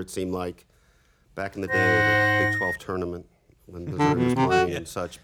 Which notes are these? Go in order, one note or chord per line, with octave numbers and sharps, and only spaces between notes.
G#2 C5 F#5 A#6
D3
B2
C3
F#4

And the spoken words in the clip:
It seemed like back in the day of the Big 12 tournament when Missouri was playing and such.